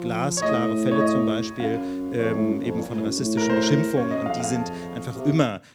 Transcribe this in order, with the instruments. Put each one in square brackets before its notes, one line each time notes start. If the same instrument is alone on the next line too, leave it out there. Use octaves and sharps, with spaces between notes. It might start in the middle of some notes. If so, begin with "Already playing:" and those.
Already playing: [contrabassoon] F3
[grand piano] C#5
[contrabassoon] A2 [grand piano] D#5
[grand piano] C#5
D#5
[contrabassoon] F#2 [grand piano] F5
[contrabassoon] F2 [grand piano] C#5
[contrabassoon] A2
F#2
F2
A#2
A2
F#2
A2
[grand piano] A#4
C5
A#4
[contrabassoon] F#2 [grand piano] C#5
[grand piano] D#5
[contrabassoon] F2 [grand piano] F5
[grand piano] F5
A5
[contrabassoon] C3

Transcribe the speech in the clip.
glasklare Fälle zum Beispiel ähm, eben von rassistischen Beschimpfungen und die sind einfach immer